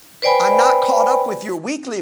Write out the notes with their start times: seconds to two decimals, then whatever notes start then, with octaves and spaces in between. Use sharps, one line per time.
0.22 B4 C5 D5 G5 G#5 B5